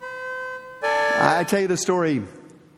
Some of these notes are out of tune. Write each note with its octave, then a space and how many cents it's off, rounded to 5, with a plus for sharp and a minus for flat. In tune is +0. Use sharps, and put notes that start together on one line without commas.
C5 -35 B5 +0
A4 +30 D5 +0 G#5 +0